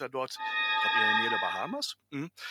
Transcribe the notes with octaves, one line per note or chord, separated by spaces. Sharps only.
A5 D#6 G#6 A#6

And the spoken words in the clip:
er dort, ich glaube in der Nähe der Bahamas, mh,